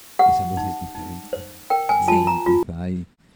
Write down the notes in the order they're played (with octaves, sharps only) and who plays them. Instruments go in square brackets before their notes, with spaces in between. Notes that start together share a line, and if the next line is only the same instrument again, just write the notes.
[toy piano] G4 F#5
D#4
D#4
C5
A#4 G5
G#5
F4 A5
A#5
F4